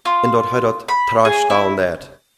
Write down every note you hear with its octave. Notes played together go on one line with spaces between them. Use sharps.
F4
B5
G#4
E4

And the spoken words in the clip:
und dass er das tragstellen hat.